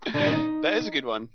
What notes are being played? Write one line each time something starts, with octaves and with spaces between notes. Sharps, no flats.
D3
G3
D#3
D#4